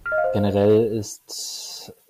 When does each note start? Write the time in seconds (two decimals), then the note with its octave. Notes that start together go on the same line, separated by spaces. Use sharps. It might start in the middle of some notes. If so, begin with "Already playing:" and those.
0.06 F6
0.12 D#5
0.18 F5
0.24 C5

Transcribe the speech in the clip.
Generell ist